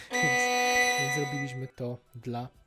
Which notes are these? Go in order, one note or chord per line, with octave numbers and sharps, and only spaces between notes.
B3 B6